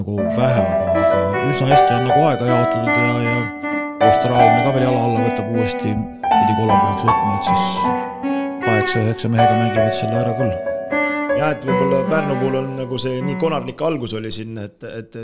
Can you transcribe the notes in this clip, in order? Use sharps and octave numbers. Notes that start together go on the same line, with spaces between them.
A3 D5
E5
D5
E5
D5
G3 E5
D5
E5
D5
E5
E4 D5
E5
B4 D5
F#4
G4 D5 F#5
D5 F#5
E4
D4
D4
D4
E4 D5 F#5
F#5
D4 E5 G5
C#4
B3
B3
G5
A3 F#5 A5
G3 G5 B5
A5 C#6
F#3 G5 B5
B5
B3 F#5 A5
C#4
F#4
F#4 D5 F#5
C#5 E5
C#5
C#5
C#5
D4 C#5
C#5
F#3 B4
G3
F#3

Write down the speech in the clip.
nagu vähe, aga, aga üsna hästi on nagu aega jaotatud ja, ja austraallane ka veel jala alla võtab uuesti, pidi kolmapäevaks võtma, et siis kaheksa-üheksa mehega mängivad selle ära küll jah, et võib-olla Pärnu puhul on nagu see nii konarlik algus oli siin, et, et